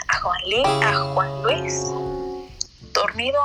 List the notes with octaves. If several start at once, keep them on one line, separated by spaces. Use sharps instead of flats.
C#3 E4 G4 G#4
F3 C4 C#4 F#4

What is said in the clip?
a Juan, Le, a Juan Luis, dormido,